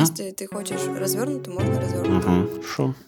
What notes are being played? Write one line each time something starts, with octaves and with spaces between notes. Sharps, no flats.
F#3
C#3 F#4
G2 B2 C4 E4 A4
E4 G#4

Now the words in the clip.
если ты хочешь развернутый, можно развернутый. Угу. Хорошо.